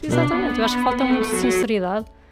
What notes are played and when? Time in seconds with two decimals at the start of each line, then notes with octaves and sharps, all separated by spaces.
0.12 D4
0.33 B3
0.99 B3
1.10 A3
1.21 A3
1.32 F#3
1.43 F#3